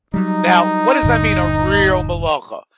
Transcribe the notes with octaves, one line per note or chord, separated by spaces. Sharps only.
F#3 G3 D#4
D#1 G2 D3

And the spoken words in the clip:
Now, what does that mean, a real malacha?